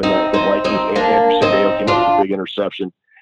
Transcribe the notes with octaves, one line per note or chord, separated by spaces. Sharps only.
C4 D#4
C4 D#4
C4 D#4
A#3 D4
C4 D#4
D4 F4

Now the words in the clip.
And the, the Vikings, Andrew Sendejo came up with a big interception.